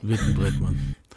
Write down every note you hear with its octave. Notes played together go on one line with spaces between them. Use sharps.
E1 C#3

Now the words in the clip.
wird ein Brett, Mann.